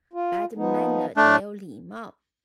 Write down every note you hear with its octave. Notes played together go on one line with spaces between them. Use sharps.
F4
F3 B3 D#4
A2 A3 D4